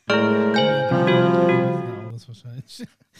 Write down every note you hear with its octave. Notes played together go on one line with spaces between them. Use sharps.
A2 G#3 G#4 A#4 D5 F6
C5 G#5 G6
C3 F3 G3
F#4 C5
F#4